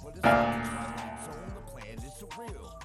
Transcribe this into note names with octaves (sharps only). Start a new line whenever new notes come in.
D2 A#2 D5 F5 G#5 F6